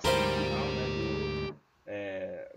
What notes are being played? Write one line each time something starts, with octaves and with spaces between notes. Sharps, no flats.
D2 G#2 G4 A#4 C5 F5 B5